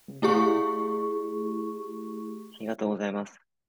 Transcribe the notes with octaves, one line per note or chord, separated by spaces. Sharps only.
A3 E4 G4 G#4 C#6